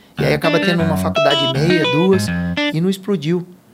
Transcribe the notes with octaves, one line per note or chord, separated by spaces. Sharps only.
D2
D4
G3
F#2
E5
E4
D2
D#4
B4
G#2
F2
D4